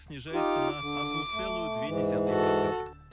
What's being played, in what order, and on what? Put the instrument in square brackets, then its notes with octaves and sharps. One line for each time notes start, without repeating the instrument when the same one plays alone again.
[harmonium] D#4 F4 G4 [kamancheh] D6
[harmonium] D3
A3
G#2 E3
[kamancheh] F#4 A4